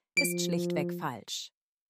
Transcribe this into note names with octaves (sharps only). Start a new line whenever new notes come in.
F3 D7